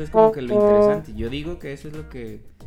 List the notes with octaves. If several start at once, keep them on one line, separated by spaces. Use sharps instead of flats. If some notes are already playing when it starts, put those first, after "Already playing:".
A3
G#3